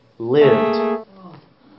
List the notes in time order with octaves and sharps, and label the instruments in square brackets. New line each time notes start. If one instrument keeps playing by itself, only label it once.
[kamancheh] A3 [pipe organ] A#3 G#4